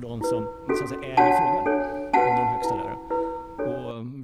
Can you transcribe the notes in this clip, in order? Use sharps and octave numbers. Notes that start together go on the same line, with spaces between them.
E4 B4
C#4 F#4 A4
D4 F#4 C#5 F#5 A5
D4 A4 C#5
C#4 F#4 B4 F#5 A5
E4 B4
E4 B4
D4 F#4 A4 C#5